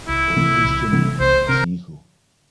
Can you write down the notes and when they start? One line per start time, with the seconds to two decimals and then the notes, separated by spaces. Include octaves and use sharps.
0.08 C2 E4
0.36 C3 E3 A3
0.65 C2
0.92 C3 E3 A3
1.20 C2 C5
1.49 C3 A#4